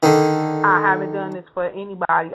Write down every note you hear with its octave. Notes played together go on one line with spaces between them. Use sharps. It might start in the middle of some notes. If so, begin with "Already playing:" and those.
D3 D#3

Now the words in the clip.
I haven't done this for anybody.